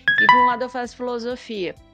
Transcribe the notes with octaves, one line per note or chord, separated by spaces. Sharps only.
G#6
A6
B5